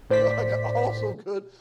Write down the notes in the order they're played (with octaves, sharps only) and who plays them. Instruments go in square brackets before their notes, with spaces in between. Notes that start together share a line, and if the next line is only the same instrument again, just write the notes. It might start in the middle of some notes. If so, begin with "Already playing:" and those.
[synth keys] A2 C5 D5 B6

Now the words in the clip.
You know, I got all so good.